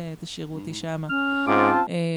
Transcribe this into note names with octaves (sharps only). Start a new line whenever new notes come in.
C#4 F6
G#2 C4 F4 A5 D6